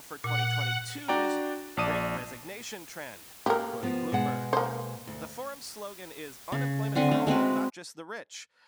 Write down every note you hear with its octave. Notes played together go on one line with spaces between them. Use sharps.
A#2 F#5
D4 F#4 D5 G5 A#5
A#1 D5 A5 D#6 D#7
A#3 G4 A#4
F3 B3
B2 G#3 F#5
A#3 C5
D2
C#3
D3 C4 F#5 G#5
A3 C#4
G#3 C4 F#4 B4